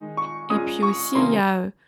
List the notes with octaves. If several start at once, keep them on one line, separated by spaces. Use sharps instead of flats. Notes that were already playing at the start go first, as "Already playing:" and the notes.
Already playing: D#3 G#3 D#4
C#6
A#2 G#3 C#4 D#6
C#6
C3 D#3 A#3 C#4 C6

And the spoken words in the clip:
Et puis aussi, il y a